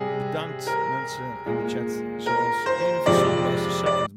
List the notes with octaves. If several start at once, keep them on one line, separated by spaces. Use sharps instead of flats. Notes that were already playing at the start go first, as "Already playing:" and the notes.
Already playing: C3 G3 G#4
A#4
A#2 G#3
A#4
C5
F2 C3 F3 G#3 D5
D5